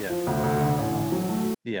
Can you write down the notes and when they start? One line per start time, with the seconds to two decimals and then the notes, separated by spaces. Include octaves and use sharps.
0.10 F3
0.27 D2
0.44 D2
0.61 D3
0.78 A1
0.95 A1
1.12 F#3
1.29 A3